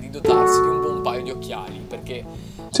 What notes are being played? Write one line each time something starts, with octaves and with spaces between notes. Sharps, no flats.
F#4 A4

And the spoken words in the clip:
di dotarsi di un buon paio di occhiali. Perché. Sì,